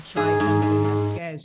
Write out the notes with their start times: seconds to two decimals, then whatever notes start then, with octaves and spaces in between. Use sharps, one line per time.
0.16 G#2 G#4
0.40 G#2
0.62 G#2
0.84 G#2